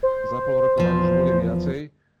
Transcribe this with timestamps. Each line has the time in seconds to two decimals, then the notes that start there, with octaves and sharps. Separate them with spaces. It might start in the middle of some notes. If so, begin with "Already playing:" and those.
0.03 C5
0.78 E2 F3